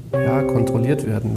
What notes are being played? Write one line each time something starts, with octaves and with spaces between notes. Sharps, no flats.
C3 C4 G4 C#5